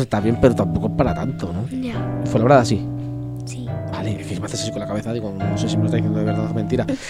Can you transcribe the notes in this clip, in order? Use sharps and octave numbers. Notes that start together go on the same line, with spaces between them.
G2 E3 G#3 B3 D4 F#5
F5
B1 B2 G3 B3 D4
G1 G2 D#3 G3 A#3 E5
E5
A1 G#2 E3 G#3 C4 F5
F5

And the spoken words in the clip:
Está bien, pero tampoco es para tanto, ¿no? Ya, ¿Y Fuenlabrada sí? sí. Vale, es que me haces así con la cabeza, digo, no sé si me lo está diciendo de verdad o mentira.